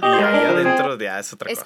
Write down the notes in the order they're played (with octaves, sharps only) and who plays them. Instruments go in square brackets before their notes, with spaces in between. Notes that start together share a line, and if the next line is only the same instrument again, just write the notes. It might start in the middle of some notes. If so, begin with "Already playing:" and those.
[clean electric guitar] G4 [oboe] D#5
[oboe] C5
[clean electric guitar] G#3 [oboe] A#4
[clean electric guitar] D4
F3
[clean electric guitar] C4 [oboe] G#4